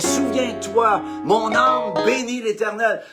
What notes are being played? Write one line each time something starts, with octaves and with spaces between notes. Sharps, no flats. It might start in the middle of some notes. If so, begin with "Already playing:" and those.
F#2 C#4 F4 G4 G#4 E5
D#4 G#5
D#5 F#5
D#3 B4 A5 A#5
D#4 G#4